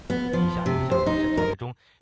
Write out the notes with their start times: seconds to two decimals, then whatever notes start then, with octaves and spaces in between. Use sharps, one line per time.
0.10 B3
0.33 F3
0.66 C3
0.91 C5
1.06 D#4
1.37 A#4